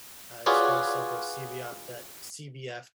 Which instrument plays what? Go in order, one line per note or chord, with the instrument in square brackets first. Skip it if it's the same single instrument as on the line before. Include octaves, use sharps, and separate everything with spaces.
[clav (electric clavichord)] F4 F#4 G#4 B4 C#5 D5